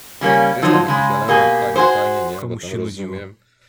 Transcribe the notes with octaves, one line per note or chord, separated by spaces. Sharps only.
C#3 G3 A#3 C#4
D3 F3 F#3 C4 D#4
C#3 G#3
B2 A#3 G4 G#4
F#4 G#4 C5